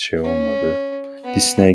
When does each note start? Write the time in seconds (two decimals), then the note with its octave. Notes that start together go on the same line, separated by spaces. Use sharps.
0.24 C#4
1.25 B3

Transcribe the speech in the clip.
şey olmadı. Disney